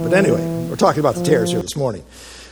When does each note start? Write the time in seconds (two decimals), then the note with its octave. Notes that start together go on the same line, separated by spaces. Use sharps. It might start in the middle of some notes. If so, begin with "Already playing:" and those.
Already playing: E3
1.15 F3